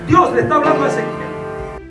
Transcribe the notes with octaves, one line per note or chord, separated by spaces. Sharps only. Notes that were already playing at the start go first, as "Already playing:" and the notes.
Already playing: A2 F3 A3
F4
D4
D3 F3 A3 C4 D#4 G4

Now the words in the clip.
Dios le está hablando a Ezequiel.